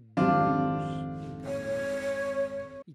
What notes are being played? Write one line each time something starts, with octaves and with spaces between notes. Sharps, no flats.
G#1 F2 C4 D4 F4 G4
C#5